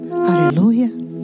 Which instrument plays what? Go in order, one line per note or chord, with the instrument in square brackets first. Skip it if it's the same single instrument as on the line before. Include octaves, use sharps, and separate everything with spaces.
[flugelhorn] F4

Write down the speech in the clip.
Aleluia.